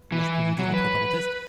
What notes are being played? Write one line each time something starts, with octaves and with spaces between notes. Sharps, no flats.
E3
F#3
B4